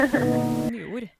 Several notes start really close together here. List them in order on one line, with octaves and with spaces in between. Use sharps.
B3 D3 A#2 D#4